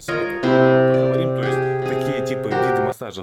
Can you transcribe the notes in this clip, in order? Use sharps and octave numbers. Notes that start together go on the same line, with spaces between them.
F4 A#4 C#5 D#5
C3 E4 C5
D5
G4 G#4
C3 G#4
F#4 G4 A#4 C5